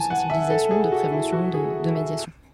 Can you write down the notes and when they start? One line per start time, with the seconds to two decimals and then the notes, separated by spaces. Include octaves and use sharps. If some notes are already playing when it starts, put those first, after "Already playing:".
Already playing: E3 G#5 A5
0.10 F#5
0.30 E5
0.50 A4
0.71 G#4
0.92 F#4
1.12 E4
1.32 F#4
1.54 G#4
1.95 E5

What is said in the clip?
sensibilisation, de prévention, de, médiation.